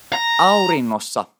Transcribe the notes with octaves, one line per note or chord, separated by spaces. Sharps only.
A#5